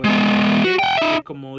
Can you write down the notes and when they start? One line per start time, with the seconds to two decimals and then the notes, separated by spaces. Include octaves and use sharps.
0.04 G#3 B3
0.64 F#4
0.79 F#5 G5
0.97 D#4 E5